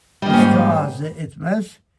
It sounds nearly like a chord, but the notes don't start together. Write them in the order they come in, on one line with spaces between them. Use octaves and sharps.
G3 D#3 A#3 C#4 G#2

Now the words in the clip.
istiaze etmez,